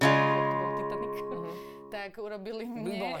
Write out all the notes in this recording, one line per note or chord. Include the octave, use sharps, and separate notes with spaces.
C#3 G#3 F4